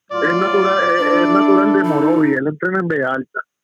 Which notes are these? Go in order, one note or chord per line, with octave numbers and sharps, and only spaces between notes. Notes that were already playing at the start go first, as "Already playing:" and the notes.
A2 F#3 F4 D5
D4 E4 A4
D#4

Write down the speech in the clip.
Es natural, es, natural de Morovi, él entrena en Alta